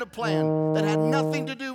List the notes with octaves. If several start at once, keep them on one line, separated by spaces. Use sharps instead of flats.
D#3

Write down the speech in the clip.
a plan that had nothing to do